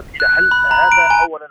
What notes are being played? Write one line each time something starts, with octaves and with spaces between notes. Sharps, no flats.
F#6
B5
A#5
D7
G#5